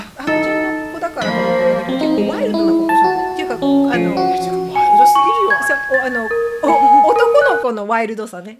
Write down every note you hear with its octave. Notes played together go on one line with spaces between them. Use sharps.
D#4 A4
F3 A#3 C5 B5
C4
D#4
G#3
E4
A5
F#4
C#4
F3
F#4
G#5
C#6
G#6
A6
A#4
G#5
A#4
F#6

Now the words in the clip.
白白人の子だからかどうかわかんないけど結構ワイルドなことするのね。っていうか、あのいやていうかワイルドすぎるよあれ。そうおあのお男の子のワイルドさね。